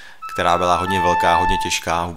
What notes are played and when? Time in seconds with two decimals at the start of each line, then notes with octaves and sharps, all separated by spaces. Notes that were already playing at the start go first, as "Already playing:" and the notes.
0.22 E6
0.86 A5